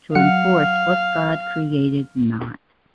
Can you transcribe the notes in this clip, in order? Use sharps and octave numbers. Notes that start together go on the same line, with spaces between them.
F#3 F5 F#5 C#7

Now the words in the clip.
to enforce what God created not.